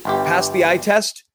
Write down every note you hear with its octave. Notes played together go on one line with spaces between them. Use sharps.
G1 G2 G4